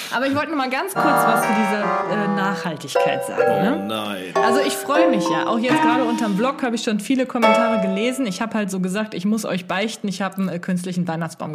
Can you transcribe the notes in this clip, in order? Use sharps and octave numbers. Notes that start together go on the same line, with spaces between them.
D#3 E3 G3 A#3 B3 F6
C#5 E5 G5 A#5
F#3 G3 F4 G4 G#4
E3
B4 C#5 F5 G5 B5
A#4 B4 D5 G5
G4 D#5 E5 G5 A5 C#6
D#4 E4 C5 F5 C6
A#5 C6
B3 D4 D#4 A#5
A4 C#5 E5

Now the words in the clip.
Aber ich wollte noch mal ganz kurz was zu dieser äh, Nachhaltigkeit sagen. Oh ne? nein. Also ich freue mich ja. Auch jetzt gerade unterm Blog habe ich schon viele Kommentare gelesen. Ich habe halt so gesagt, ich muss euch beichten, ich habe einen äh, künstlichen Weihnachtsbaum